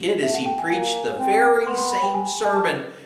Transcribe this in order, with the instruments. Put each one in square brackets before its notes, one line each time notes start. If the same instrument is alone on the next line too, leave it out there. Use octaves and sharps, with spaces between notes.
[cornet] A3 [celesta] E5
[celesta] F#5
G5
G#5
[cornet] A#3 [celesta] G#5
[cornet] C4
[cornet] B3 [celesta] C6
[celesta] C6
B5
G5
G#5
G#5
A5